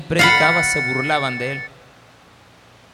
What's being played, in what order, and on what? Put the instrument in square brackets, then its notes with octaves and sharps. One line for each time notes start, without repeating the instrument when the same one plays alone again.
[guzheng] F5 F#5 B5 [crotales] A6 C#7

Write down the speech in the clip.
predicaba, se burlaban de él.